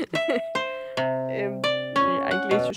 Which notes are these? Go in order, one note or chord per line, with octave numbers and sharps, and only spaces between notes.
E5
C5
C3
D5
C#4
F#5
B2